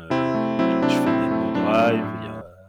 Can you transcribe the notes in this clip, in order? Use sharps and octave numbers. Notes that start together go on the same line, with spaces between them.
C3 C4 E4
A3
F#3 C4 E4
C3 D4
A2 C4 E4
A3
F#3 D4
A2
A2